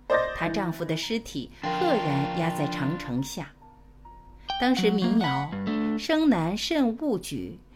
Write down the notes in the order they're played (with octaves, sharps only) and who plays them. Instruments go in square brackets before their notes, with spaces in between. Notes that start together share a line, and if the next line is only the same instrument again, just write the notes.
[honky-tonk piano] C5 D5 D#5 G6 A6 A#6
E3
[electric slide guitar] D3 F3 A#4 [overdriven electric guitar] D4 F4 [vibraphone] G5
[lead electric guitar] G5
F#3 F#5
F#3 A#3
F#5 B5
G2
A3 D4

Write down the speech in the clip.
她丈夫的尸体赫然压在长城下。当时民谣：“生男慎勿举，